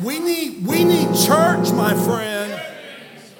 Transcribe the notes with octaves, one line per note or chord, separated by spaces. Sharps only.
A#2 F3 F#3 G#3 B3